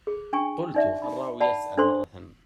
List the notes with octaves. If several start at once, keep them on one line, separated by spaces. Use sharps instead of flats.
G#4
D4 G5 G#5 C#6
D#4 D5 E5
D#4 B5
D5 F#5 A5 B5
D4 A4 C5 C6